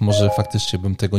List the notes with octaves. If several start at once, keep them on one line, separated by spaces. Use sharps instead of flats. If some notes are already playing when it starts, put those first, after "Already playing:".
D#5
C5
G#5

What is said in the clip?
może faktycznie bym tego